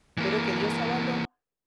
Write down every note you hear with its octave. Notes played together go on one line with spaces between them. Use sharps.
E3 A#3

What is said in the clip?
pero que Dios avaló